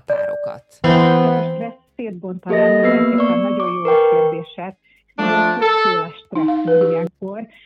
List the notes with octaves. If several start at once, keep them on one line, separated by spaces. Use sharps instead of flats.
D5
E3 B3 C4 E4 G5 G#5
A#3 G4 A4 D#5 A#6
A#3 B3 B4 E6 C7
B3 D5 C#6
C#6 D6
A#4 B4 G5 C#6
F3 A3 D4
A4
D#4
F5
B4
G4